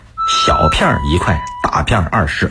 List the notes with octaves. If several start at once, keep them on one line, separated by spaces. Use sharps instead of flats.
E6
B5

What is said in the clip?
“小片儿一块，大片儿二十”。